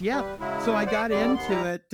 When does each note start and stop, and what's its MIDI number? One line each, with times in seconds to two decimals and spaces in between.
0.12 0.34 55
0.12 0.34 71
0.40 0.84 49
0.40 0.84 54
0.40 0.84 56
0.40 0.84 64
0.87 1.01 72
0.87 1.01 74
0.87 1.01 78
1.11 1.32 41
1.11 1.32 50
1.11 1.32 55
1.11 1.32 74
1.34 1.49 39
1.34 1.49 59
1.34 1.49 84
1.49 1.61 55
1.49 1.61 64
1.49 1.61 71
1.49 1.61 82